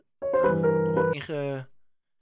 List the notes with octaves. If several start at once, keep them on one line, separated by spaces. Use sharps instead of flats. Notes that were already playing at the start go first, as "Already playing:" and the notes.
C#5
C5
G2 E3 B4
A#4
B4